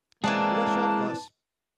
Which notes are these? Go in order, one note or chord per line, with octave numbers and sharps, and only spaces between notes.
E3 G#3 A#3 C4 D4 G#4 A5